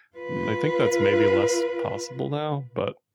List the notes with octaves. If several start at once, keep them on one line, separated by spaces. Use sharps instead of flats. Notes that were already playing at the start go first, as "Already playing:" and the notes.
F4 B4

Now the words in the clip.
Mm. I think that's maybe less possible now, but